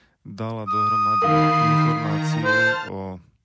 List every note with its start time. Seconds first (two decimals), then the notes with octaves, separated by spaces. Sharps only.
0.68 D#6
1.22 D#3 A#4 F5 B5 C7
1.98 D#3 A#5
2.44 C5 A5 F6